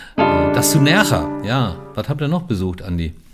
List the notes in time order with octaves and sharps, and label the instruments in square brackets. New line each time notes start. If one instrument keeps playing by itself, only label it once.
[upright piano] C#3 G3 [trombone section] D4 [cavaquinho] F4 A4 D#5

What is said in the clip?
Äh, das zu Nercha, ja. Was habt ihr noch besucht, Andi?